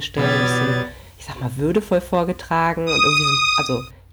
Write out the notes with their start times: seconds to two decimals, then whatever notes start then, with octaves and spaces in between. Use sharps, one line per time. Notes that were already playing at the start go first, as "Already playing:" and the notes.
0.17 B2 E3 F#3 G3 B3 G#6 A6
2.86 D#6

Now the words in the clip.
Stellen so ein bisschen, ich sag mal, würdevoll vorgetragen und irgendwie, also